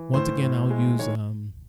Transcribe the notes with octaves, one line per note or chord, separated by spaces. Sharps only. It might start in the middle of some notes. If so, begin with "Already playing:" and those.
Already playing: E3
A2 C5
A2
G#3
D#3 C#5